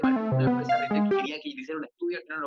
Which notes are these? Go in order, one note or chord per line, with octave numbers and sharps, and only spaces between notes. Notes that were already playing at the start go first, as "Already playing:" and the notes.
C4
A3
C3
B3
F5
G#3
G4